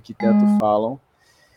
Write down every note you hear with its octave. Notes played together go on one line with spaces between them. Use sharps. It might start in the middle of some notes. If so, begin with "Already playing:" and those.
G#3